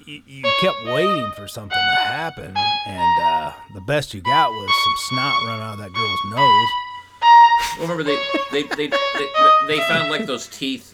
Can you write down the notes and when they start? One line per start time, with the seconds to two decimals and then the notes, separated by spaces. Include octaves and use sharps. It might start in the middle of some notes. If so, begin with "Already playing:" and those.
0.44 C#5
0.86 D#5
1.71 F#5
2.56 G#5
2.99 A#5
4.25 B5
4.68 C#6
5.10 C#6
5.95 C#6
6.37 B5
7.22 A#5
8.07 C#5
8.92 C#5
9.34 D#5
9.76 E5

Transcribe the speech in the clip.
You, you kept waiting for something to happen, and uh, the best you got was some snot running out of that girl's nose. Well, remember they they, they they they found like those teeth.